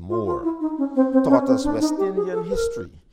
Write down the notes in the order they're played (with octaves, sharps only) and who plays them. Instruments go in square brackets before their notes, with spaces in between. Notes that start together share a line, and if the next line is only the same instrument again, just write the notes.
[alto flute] F4
F4
E4
D#4
C#4
C4
C4
C#4
C4
D4
D#4
G4
G#4
A4
B4
A#4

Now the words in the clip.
Moore, taught us West Indian history,